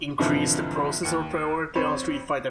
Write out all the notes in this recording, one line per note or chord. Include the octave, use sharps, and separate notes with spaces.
C2 F2 G#2 D3 E3 F3
D#2 C#7
F2 C5 C#5 B5